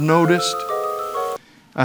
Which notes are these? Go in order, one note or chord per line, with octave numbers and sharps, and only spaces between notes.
F#6
A4 C5 F5 F6
E6
D#6
G#4 B4 D#5 F#5 D6
D#6
E6
A#4 C#5 F#5 C#6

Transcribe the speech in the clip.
noticed? I